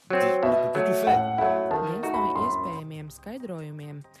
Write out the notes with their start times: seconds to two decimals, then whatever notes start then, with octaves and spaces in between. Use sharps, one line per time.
0.10 F#3 C4
0.43 B2 E5
0.75 F#3 A3
1.07 A2 F#5
1.38 F#3 A3 E4 F#5
1.71 D#3 A5
2.03 A3 D#4 F#4
2.14 B5
2.35 F#2 C6